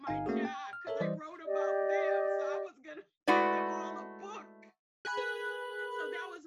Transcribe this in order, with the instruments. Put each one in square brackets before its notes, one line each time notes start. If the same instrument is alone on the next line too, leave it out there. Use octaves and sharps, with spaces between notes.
[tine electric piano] G1 D#4 F5 G#5
A3 A#3 C#4 F#4 G#4
G5
F6
A4 A#4 C#5 E5
E3 G3 C5 D5 D#5
[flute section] G4 D5 D#5
[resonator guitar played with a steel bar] G#3 A3 E4 F#4 B4 D5
[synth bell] G#4 G#5 [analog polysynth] B5 F#6
[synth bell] G#4 A#4 B4